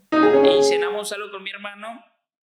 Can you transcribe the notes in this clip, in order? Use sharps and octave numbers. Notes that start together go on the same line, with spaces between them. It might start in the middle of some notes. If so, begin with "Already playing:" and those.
D#4
G#4
C#4
G#4